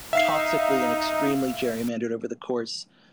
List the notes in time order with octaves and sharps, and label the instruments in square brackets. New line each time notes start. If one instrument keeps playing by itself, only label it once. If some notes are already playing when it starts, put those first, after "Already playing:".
[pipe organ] D#4 [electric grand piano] E5 F5 C7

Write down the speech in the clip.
toxically and extremely gerrymandered over the course